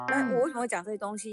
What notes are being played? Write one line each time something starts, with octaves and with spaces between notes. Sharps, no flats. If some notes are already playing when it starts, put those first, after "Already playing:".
Already playing: B2
C4